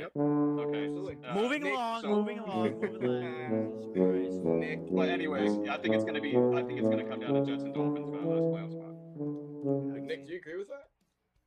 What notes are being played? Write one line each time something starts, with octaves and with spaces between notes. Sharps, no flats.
D3
G#3
A2
B2
A2
F#2
E2
F#2
G#2
A2
B2
A2
C#3
D3
E3
D3
C#3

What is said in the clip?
Yep. Okay. Absolutely. Uh, moving Nick, along, so- moving along, moving along. Jesus Christ. Nick, But anyways, I think it's going to be. I think it's going to come down to Jets and Dolphins for that last playoff spot. I can Nick, do you agree with that?